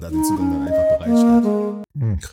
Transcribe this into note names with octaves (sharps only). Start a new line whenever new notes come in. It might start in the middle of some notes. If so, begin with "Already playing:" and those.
D#4
C#4
D#5
A#3
G#3